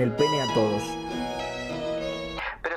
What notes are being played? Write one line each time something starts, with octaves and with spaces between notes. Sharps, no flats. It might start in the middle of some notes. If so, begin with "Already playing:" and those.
Already playing: B2 G#3 C#4 G#4
B5
E3 A#3 E4 G#5
B2 F#3 B3 F#4 G#5
E5
E3 A#3 E4 B4 D#5
C#5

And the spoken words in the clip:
el pene a todos. Pero